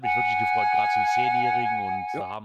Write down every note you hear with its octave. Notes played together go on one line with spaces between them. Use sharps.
F#5 G#5